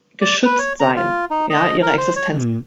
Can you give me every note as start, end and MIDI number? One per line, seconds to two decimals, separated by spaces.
0.21 0.36 74
0.45 0.58 71
0.59 0.73 73
0.80 0.91 82
0.96 1.25 65
1.31 1.46 63
1.50 1.77 75
1.82 1.95 70
1.98 2.13 72
2.16 2.27 73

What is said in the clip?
geschützt sein. Ja, ihre Existenz mhm.